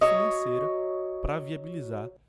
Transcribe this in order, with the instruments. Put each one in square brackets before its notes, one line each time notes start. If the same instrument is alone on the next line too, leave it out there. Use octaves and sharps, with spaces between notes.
[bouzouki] F#3 C#5 D#5